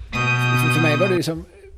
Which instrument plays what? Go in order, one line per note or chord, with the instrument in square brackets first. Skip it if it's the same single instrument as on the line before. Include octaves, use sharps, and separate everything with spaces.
[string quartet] B2 D#6 G6